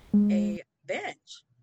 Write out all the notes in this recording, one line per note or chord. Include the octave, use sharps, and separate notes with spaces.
G#3